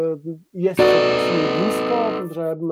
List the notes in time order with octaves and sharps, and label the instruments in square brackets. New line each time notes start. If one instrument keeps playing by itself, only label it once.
[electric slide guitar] D#4 A4 B4 [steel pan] F#4 [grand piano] D5